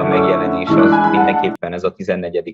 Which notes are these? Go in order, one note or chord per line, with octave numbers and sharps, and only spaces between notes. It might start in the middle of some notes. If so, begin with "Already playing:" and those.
Already playing: D3 A3 C#4 E4
D6
C#6 E6
A2 E3 G#3 D4 C#6 E6
D6 F#6
G#5 B5
G#5 B5
F#5 A5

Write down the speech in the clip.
a megjelenés az mindenképpen ez a 14.